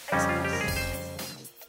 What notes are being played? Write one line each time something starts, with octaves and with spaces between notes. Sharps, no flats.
F2 C#3 G3 C#4 D#4
F4
G4
A#4
G#4
C5